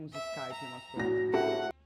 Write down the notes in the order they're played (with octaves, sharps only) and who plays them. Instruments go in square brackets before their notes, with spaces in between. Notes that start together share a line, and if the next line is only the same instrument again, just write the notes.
[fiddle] E5
A#5
[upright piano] A2 F#4 A#6
[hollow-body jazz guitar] E4 G4 A4 [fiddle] F#5